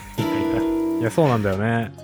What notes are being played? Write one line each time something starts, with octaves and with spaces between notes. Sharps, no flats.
D4 E4 A#4 B4